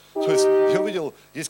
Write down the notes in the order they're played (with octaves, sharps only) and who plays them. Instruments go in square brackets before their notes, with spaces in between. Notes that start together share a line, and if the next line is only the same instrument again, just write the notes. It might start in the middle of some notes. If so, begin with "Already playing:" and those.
[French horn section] D#4 G4